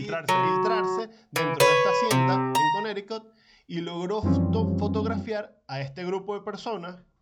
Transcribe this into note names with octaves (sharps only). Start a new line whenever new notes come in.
F#3
E3
B4 C#5
C3
A#5
F#2 E3 F3 G3 C4 C#4